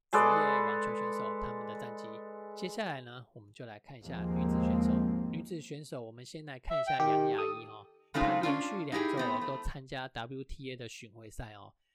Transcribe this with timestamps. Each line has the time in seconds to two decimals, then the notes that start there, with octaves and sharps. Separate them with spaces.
0.13 G#3 A4 B4 D5
4.03 D#2 G#2 F3 G#3 A#3 C4
6.71 E5
6.87 G5
7.00 D#3 G4
7.38 A4 D#6
8.14 C#3 G#3 A3 C4 D#4 F4
8.43 C#4 D4 F4
8.92 D#4 E4 G4 G#4
9.17 B3 C4
9.41 A3